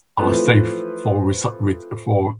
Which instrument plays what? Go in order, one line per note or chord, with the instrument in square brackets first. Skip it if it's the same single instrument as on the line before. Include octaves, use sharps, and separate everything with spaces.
[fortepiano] E3 F3 A3 C4 B4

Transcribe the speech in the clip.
are safe for, for